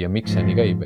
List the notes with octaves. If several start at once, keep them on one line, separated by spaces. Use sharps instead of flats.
G#2 F3